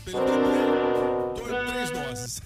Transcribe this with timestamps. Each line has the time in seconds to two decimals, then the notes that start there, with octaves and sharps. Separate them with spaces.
0.14 B2 C4 D4 A#4
1.48 B3 F#5